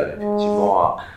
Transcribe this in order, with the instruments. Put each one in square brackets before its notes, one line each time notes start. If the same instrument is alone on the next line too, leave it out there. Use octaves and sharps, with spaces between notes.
[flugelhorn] G#3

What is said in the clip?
effectivement à